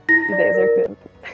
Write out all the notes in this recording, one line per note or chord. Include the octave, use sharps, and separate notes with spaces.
E4 A#6
D5
A#4